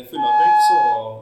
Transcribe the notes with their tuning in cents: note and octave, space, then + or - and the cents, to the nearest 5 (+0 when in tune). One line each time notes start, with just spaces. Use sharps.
G#5 +30